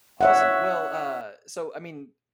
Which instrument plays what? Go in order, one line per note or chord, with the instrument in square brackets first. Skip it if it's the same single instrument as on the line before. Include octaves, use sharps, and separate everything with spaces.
[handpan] C#5 E5 F#5